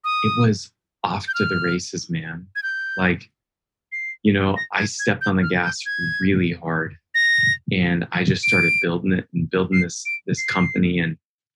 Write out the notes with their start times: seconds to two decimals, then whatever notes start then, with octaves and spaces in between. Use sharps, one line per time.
0.04 D#6
1.28 G6
1.34 F6
2.56 G#6
2.63 G6
3.92 C7
4.56 A#6
4.77 G#6
4.99 G#6
5.21 G6
5.42 F6
5.64 G6
5.86 G#6
7.15 A#6
8.43 D7
9.72 C7
10.06 D7
10.38 C7